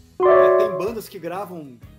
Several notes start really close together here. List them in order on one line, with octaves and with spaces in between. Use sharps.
F#4 C6 D5 E5 C#5